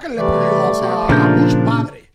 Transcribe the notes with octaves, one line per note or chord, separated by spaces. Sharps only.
C3 E3 G3 A3 B4 D5
A#2 C#3 F3 D4 A#4 G6